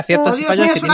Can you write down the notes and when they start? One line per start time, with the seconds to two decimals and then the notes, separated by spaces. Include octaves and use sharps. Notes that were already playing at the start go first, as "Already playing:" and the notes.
0.13 D4
0.58 E4